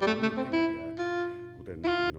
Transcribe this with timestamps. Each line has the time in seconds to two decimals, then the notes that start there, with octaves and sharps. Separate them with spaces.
0.02 G3
0.07 A3
0.22 A3
0.37 C4
0.53 E4
0.98 F4
1.84 E4
1.88 F4